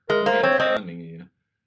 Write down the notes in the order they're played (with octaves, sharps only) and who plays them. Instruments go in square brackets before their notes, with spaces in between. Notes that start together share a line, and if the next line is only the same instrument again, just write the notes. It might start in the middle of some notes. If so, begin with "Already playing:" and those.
[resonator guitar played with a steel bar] G#3 [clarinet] A#4
[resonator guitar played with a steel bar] A#3 [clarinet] C5
[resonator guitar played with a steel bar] C4 [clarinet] C#5
[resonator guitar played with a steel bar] C4 [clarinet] D#5